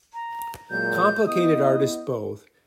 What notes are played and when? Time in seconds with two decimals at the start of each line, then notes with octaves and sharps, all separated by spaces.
0.14 A#5
0.71 A#2 F#3 G#3 G6
1.27 B3 E4 D#5 D#6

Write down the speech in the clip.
Complicated artists both,